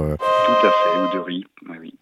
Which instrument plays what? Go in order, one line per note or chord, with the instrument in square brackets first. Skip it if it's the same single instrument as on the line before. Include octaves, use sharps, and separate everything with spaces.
[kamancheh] C5 D#5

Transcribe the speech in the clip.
Euh, Tout à fait, ou de riz, oui.